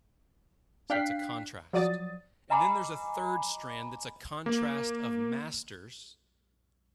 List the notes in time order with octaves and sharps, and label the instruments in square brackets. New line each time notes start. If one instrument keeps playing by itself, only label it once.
[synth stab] D4 F5 G5 F#6 B6 C7
F3 F#3 D5 D#6 A6
[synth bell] D#5 G#5 A#5 B5 D6
[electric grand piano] A#3